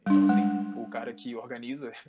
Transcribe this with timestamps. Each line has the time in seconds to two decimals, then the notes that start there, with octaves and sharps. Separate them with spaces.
0.06 G3 D4
0.29 G#3